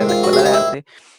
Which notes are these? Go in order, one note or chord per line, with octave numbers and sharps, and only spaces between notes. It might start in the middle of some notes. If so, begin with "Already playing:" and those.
Already playing: C3 D#3 G#3 C4
F4
F#4
G#4
G4
D#4
E4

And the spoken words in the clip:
a la escuela de arte.